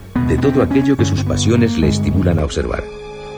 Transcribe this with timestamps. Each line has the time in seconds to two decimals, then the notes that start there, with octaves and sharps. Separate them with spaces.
0.15 E2 B2 B3
0.38 B3
0.43 C4
0.71 C#4
0.98 G2 D3 C#4
1.18 C4
1.27 B3
1.54 A#3
1.83 G2 D3 G#3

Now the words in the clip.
de todo aquello que sus pasiones le estimulan a observar.